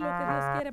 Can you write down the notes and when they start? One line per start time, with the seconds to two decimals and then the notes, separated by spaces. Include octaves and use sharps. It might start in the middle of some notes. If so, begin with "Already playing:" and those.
Already playing: F3
0.27 C#3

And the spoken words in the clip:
lo que Dios quiere